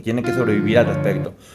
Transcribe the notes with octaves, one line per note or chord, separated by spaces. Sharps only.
G2 D3 F3 F4
C#5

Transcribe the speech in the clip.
tiene que sobrevivir al respecto?